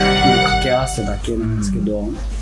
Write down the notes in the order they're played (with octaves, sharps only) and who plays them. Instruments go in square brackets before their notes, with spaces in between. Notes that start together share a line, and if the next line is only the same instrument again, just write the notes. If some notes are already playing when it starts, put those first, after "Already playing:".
Already playing: [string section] C3 D#3 G3 F#5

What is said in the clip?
もう掛け合わせただけなんですけど、